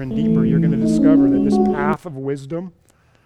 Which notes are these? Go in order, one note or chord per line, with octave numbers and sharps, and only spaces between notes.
A3
E3
E3
A3
D#4
C#4
F#4
G#3
F#4
G#3